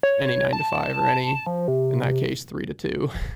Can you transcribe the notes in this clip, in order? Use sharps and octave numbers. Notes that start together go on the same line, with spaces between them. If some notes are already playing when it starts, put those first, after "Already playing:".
C#5
A5
F3
C3